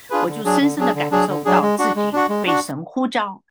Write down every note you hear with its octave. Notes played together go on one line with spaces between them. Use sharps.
D4 F4 G#4 B4
D3
F#3 D4 G#4
D3
F#3 D4 G#4
D3
F#3 D4 G#4
D3
F#3 D4 G#4
G#3
D4 F#4
G#3
D4 F#4
G#3
D4 F#4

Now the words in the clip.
我就深深的感受到自己被神呼召。